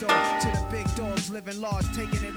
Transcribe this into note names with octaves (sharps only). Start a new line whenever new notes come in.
G3 A#3 D4 D#5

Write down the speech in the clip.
dough. To the big dogs living large, taking it